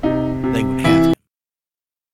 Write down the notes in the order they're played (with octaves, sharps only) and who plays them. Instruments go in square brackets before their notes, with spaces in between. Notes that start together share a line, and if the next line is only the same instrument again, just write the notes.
[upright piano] C3 D#4
C3
E3 E4